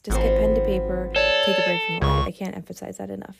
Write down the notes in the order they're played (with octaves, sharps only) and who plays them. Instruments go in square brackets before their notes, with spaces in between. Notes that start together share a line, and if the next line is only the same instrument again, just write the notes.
[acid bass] G#1 [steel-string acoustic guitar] F3 B3 C4
[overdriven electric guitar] A4 [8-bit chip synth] C#5 D5
[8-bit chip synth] C#2 C#6 [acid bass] C#3 [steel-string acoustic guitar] C#4